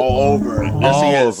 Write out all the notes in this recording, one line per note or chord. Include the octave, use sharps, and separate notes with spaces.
G#2
G#3
D4
G#2
D3
F#3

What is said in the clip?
All over. Yes, all he is.